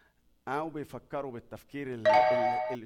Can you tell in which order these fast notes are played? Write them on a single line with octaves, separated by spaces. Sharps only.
D#5 A5 F#5